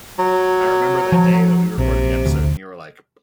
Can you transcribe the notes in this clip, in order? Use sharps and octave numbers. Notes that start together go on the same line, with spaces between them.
F#3
F3
A#1 C3
D2